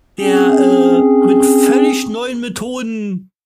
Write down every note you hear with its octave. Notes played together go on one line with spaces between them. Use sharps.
C4 C#4 G#4